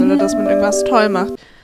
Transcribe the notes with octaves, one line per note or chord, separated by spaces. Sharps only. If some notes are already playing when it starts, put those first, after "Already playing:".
Already playing: D4
E5
B3
D5
G4
B3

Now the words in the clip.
oder Mhm. dass man irgendwas toll macht.